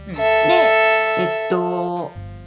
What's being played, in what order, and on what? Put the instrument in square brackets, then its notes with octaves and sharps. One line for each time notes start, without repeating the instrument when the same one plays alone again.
[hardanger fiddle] A4 E5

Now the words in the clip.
でえっと